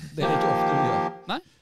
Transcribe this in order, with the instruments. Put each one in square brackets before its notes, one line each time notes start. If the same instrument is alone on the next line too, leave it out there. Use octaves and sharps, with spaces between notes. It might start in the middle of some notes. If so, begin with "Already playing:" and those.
[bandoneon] D#3 F3 A#3 G4